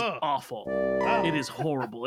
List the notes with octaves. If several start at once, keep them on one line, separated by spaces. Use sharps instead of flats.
C2 D5
A#5 B5